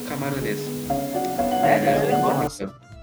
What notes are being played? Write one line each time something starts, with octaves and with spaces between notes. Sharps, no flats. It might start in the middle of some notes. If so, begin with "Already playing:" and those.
Already playing: B3
D3
G#3
B3
C#3 C#5 F5
F#3 D5 F#5
B3 C#5 F5
F#5
D3 C#5 F5
G#3 C#5 F5
B3 D5 F#5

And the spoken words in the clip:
camaronês. Sério? É, é informação.